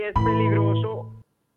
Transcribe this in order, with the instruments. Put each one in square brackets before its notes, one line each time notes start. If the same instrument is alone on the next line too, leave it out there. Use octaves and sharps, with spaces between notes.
[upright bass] A2 [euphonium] E3 [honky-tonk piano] B5